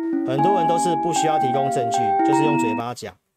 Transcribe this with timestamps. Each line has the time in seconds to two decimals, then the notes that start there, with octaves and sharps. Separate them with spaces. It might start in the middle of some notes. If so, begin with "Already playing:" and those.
Already playing: E4
0.13 C#4
0.38 A#3 G#5
0.64 G4
0.90 E4
1.16 C#4 G5
1.41 A#3
1.54 F5
1.67 G4
1.94 G4 G5
2.20 E4
2.33 A#5
2.45 B3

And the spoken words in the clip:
很多人都是不需要提供证据，就是用嘴巴讲，